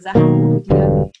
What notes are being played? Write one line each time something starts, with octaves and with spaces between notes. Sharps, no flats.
B2 D#3 F#3 A#3
E1 G2 D3 F#3